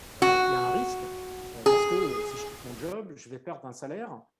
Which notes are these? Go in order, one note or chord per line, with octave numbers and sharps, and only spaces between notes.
F#4
G#4